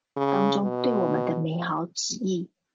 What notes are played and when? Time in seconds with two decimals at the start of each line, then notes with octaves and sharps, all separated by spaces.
0.17 C#3
0.63 B2